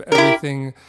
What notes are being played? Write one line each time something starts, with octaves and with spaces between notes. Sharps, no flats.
E4 G4 A#4